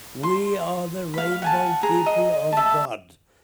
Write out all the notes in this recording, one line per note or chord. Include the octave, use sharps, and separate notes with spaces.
C6
F5 B5
F#5 G#5 A5
G#4 A#5
D#5
E5 A5